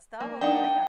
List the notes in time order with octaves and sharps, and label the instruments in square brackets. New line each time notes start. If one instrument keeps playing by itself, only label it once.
[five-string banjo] A#3
[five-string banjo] D4 D#4 F#5 [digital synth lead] G5